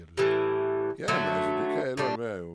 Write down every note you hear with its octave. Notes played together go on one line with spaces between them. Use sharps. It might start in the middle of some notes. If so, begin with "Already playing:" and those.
A2 E3 G3
D3 F#3 A3
A2 G3 D4